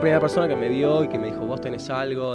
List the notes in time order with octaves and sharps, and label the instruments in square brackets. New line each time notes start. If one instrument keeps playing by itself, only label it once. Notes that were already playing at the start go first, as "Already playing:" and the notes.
Already playing: [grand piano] A1 G2 F#3 B3 B4 C#5 D5 A5
G2 G4 B4
F#3 G4 B4
A1 F#4 A4
B3
E4 G4
G2
F#3 E4
A1
B3
C#3
F#3